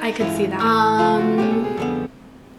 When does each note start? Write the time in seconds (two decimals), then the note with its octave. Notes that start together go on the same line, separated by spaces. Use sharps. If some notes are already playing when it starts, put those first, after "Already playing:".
Already playing: D#4
0.20 G2 E3 G#3 C#4 E4 F4
0.59 A2 E3 A3
0.99 C#2 C#3 F3 A3 F4
1.18 F#4
1.38 C2 B2 G#3 C#4 G4
1.51 A4
1.64 G#4
1.77 F2 D3 G3 B3 A4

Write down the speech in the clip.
I could see that. Um,